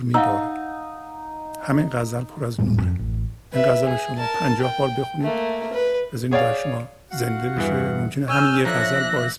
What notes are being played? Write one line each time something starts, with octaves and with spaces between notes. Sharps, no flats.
D#4 F5 F#5 E6
D#1 A2 G3 G#3
F2
A1
B4 E5
G#4
A#4 A5
G5
A3 A#3
B4
G#4 C#5 D5 F5
F#4 F5 F#5
E2 G2 E3
C#5 G#5 E6 F6 G6
F3 D4 A4 C#5 E5 A#5 F#6 A#6
A#3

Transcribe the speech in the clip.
میباره. همین غزل پر از نوره. این غزل رو شما پنجاه بار بخونید بذارین در شما زنده بشه. ممکنه همین یه غزل باعث